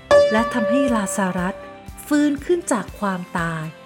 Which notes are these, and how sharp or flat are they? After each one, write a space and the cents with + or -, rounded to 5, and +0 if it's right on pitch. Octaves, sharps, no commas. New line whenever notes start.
D5 -30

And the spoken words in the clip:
และทำให้ลาซารัสฟื้นขึ้นจากความตาย